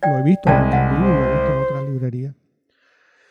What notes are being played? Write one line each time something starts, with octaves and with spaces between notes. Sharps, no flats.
D5 G5
C2 G#3 D5 G5 A5
F#5
C5